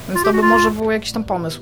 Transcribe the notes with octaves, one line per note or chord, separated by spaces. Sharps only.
F4
G4
F#4
F4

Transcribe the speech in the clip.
Więc to by może był jakiś tam pomysł.